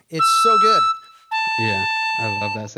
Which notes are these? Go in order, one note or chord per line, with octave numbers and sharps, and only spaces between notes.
E6
A5